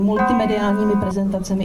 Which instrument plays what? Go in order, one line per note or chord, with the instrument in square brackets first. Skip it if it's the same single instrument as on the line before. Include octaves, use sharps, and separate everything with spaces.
[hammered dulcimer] B3 C5